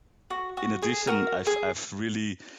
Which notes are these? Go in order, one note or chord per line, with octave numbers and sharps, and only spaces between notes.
F#4
F#4
G#4
F#4 A#4
G#4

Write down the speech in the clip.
in addition, I've, I've really